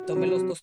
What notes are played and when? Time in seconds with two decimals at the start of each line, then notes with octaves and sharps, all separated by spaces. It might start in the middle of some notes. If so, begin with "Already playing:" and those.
Already playing: F#4
0.15 C3 F#3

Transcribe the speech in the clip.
tomé los dos